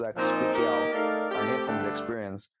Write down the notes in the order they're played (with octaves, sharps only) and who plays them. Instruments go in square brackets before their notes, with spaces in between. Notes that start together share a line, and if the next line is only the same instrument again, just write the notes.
[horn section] A#2 F3 C4 D#4
A#3 D#4 G4 A#4
A3 D#4 A#4 D5 F5
A3 C4 G4
G2 D3 A3 D4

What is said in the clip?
like speak out and hear from his experience.